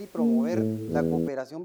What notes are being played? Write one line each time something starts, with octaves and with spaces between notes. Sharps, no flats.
A#3
A2
E2